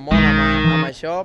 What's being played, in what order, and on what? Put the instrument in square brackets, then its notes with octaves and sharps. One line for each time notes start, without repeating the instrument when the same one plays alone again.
[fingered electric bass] B1 G#3 [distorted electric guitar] D#3
[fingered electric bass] E3